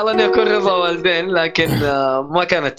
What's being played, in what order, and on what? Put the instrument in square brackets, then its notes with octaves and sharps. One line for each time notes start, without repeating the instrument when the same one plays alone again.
[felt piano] F#4 A#4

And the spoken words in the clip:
الله إني أكون رضا والدين لكن آه، ما كانت